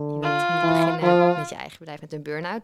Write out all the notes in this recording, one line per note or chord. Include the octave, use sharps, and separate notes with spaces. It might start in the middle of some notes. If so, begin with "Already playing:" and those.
Already playing: D3
F4
E3
F3 F4